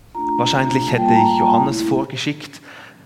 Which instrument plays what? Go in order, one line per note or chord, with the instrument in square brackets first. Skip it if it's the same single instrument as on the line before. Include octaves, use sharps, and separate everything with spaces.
[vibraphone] A3 D4 F4 A#5
G3 A#3 F4 A5
G5
A5
A#5
A3 E4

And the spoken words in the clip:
Wahrscheinlich hätte ich Johannes vorgeschickt,